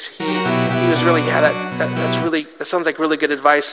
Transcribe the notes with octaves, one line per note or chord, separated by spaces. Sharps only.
F#3 A#4
G4
F#4 A#4
B2 E4 G4
B2 E4 G4
B2 D4 F#4
F#3
F#3
B2
F#3 E4 G4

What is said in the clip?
he, he was really, yeah, that, that, that's really, that sounds like really good advice.